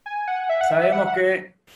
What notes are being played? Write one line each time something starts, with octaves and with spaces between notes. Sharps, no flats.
G#5
F#5
E5
F#5
E5
E5
F#5
F#5